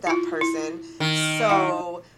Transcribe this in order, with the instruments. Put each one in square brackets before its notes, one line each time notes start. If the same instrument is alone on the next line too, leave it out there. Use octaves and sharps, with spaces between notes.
[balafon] E4 F4
E4
[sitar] D#3
[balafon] E4 F5 G5